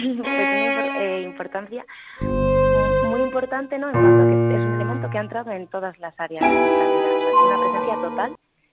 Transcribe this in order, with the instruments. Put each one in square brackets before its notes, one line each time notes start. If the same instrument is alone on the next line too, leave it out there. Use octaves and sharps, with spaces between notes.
[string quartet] C#4
[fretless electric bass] G1 [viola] C5
[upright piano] A#2
[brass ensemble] D#4 G4 [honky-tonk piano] E4 G#5 D7 [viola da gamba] B4
[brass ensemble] D#2 A#3 [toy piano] A5 C6
[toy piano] C#5 A5